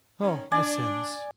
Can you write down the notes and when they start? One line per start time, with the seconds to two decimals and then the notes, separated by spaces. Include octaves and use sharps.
0.22 D#3 C#4
0.52 D4 D5 G#5